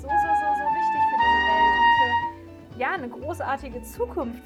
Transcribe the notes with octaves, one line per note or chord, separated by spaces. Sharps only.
G#5
A5
B3 D4 G4 A#5